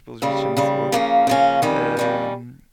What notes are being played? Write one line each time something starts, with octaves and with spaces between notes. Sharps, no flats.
D#2 C#3 G3
D#2 C#3 G3
C#3 F3 A#3 C#4
C#3 F3 A#3 C#4
F2 D#3 G3 C#4
F2 D#3 G3 C#4